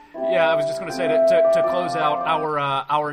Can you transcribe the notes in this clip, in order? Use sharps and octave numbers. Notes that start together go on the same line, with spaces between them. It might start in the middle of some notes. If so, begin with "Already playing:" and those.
Already playing: D4 A5
G3 C4 E4
A3 C4 F4 G5
E5
D5
F3 C4 F4 D5
D5
C5
D5